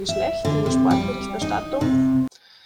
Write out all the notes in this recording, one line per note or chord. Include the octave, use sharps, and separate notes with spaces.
E5
D3
C3
G3
D#4
C3